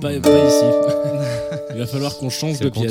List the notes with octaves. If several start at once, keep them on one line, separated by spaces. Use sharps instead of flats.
D4 A4 D5 D#5